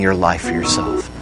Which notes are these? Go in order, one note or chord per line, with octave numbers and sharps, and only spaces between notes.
B3 F4
D#4 A#4 D#5 C#6 E6
F4 F#4 G#4